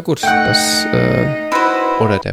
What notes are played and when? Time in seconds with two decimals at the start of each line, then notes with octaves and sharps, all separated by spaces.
0.23 A3 D#4 F#5 G5 C#7
1.52 E4 F#4 B4 C5 E6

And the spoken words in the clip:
gut, das. Äh oder der